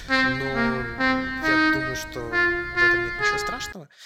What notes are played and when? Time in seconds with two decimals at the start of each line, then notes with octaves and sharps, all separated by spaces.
0.10 C4
0.55 A#3
0.99 C4
1.43 D#4
2.33 F4
2.76 F4
3.21 G#4